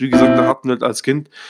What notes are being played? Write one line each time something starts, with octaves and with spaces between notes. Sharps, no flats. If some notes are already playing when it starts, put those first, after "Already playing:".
B2 C4 E4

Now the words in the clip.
Wie gesagt, da hatten wir halt als Kind